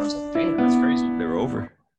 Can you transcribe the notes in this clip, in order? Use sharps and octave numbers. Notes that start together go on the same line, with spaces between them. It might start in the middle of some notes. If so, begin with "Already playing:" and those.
Already playing: D4
E4
B3